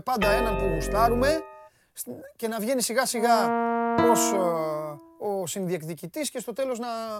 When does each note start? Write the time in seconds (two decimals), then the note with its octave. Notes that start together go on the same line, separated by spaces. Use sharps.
0.22 F#1 G4 C5 D#5 E5 A5
3.14 A#3
3.98 E4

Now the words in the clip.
πάντα έναν που γουστάρουμε σ- και να βγαίνει σιγά σιγά ως ε, ο συνδιεκδικητής και στο τέλος να,